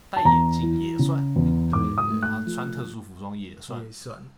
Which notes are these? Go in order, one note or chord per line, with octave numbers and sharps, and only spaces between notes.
A5
E2 A#5
E3
C#3
E2
G#2 D6
D#6
A3
F#6
F3